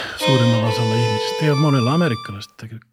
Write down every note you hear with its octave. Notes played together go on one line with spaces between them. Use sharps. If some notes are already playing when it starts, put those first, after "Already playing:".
D#4 C5
A4 B4
D6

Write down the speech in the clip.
suurimmalla osalla ihmisistä ja monella amerikkalaisista